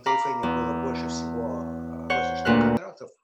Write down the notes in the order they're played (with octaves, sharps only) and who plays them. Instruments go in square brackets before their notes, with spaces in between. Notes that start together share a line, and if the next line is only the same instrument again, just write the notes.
[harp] F5 A#5 B5 D6
E2
C5 C#5 F#5
D2 A#2 B4 F5 F#6